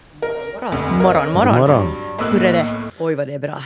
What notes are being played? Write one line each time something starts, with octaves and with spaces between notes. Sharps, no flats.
A#4
F1 D2
A#4 C#5 D#5
G2 F#3
B1 A2 A#3 E6 F#6